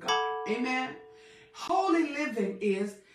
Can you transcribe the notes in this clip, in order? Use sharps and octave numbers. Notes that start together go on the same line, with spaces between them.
A4 F#5 A5 B5 D6 G#6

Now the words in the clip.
God. Amen. Holy living is